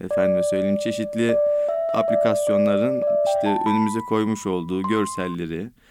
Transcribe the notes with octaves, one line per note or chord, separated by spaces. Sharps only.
D5
D5
E5
E5
D5
D5
D5
E5
G5
A5
B5
C6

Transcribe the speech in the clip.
Efendime söyleyeyim çeşitli aplikasyonların işte önümüze koymuş olduğu görselleri,